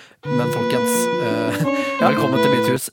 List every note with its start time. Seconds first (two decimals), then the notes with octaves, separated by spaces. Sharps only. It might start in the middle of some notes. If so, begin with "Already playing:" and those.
0.25 D3 B4
0.42 F3
0.60 A#3
0.78 A#3
0.95 F3
1.12 F3
1.30 D4
1.47 D4
1.64 C#4 C#5
1.82 C#4
1.99 A3 C5
2.17 A2
2.35 A3 B4
2.51 A2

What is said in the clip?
Men folkens, eh, Ja. velkommen til mitt hus.